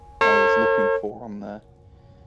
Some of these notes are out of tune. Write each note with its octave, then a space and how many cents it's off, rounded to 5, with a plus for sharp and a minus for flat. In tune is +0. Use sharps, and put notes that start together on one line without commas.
A4 +45 C#5 -40